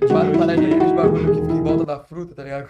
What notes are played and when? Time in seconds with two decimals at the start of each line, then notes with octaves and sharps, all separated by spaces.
0.02 G#4
0.10 F#2 D#3 G#3 F#4
0.34 E4
0.57 D#4
0.71 E4
0.80 F#4
1.03 E1 D#2 D#3 G#4
1.27 G#4
1.50 E4
1.69 E4